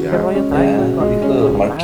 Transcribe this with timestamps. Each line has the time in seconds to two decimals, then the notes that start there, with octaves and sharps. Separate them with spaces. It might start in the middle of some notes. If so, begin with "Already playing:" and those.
Already playing: C#3 F#4
0.12 G#3
0.35 C#4
0.56 C#3
0.78 F#4
1.00 G#3
1.22 C#4
1.44 C#3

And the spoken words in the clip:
¿Qué rollo trae, güey? con- dijo Mark?